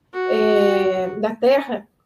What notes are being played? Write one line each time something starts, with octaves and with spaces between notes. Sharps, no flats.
F#4